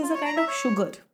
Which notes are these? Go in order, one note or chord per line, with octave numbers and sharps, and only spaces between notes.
F4
C#5
A#5
E5
C#5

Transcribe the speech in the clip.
is a kind of sugar